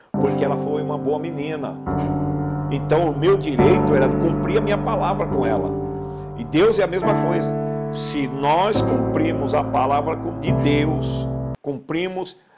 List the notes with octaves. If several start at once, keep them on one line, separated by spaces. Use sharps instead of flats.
G2 D3 G3 C4
G1 F#2 D3
G1 G2 F#3 A3
F#2 D3 G3
D3 A3 E4 A4
A1 A2 F#3 C4
C2 C3 E3 A3 E4